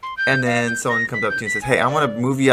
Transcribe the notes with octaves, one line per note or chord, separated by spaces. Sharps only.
C6
G6
F5
G6
A#6
B6
G6
B6
G#5
E5
D5